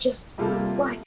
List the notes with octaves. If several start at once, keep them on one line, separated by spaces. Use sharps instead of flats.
C3 G3 A#3 F4 A4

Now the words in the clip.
just like